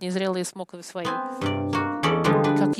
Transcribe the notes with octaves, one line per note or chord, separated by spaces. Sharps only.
B3 C4 G#5
G2 C3 D5
A#3 F#4
E2 C#4 A4 D5 D#5 B5
D3 F3 G3 G#3 B3 D4
D4 B4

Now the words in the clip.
незрелые смоковы свои. Как